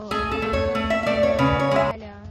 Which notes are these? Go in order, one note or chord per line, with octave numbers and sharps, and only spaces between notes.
A3 G#4
A4
A3
C#5
A3
E5
E5
A3 D5
C#5
C#3 B4
C#5
G#3 E5